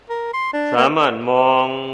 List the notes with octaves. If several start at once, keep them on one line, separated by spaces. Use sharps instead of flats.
A#4
C6
D4
A#3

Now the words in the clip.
สามารถมอง